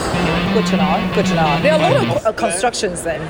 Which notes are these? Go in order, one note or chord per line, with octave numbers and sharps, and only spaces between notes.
F3
E3
F3
G3
F3
F#3
F#3
F3
F#3
E3
E3
F3
E3
C3
A#2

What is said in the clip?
Good to know. Good to know. There are a lot of co- uh, constructions then.